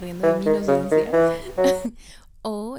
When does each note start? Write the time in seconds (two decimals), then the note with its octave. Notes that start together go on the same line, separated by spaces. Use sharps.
0.23 E3
0.46 D#3
0.68 C#3
0.91 D#3
1.13 E3
1.58 F#3